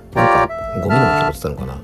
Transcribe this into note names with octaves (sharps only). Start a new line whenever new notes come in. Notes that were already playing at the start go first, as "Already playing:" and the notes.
F4 G4 C#5 D5 G5 A#5
E5
D3 E5 A5 F6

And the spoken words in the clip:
なんかゴミでも拾ってたのかな？